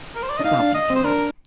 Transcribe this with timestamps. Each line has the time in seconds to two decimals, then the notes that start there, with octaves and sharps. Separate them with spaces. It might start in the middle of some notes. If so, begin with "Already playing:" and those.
0.15 A#4
0.23 C5
0.30 D5
0.37 D#5
0.40 D4
0.45 D#4 F5
0.60 D4
0.74 D#5
0.90 C4
0.96 C5
1.04 D4 A#4